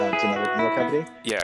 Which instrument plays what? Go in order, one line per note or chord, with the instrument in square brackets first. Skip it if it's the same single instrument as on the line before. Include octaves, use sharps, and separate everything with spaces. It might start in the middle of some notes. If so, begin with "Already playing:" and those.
Already playing: [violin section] E4 B4 E5
[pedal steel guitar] G#4
F#4
E4
B3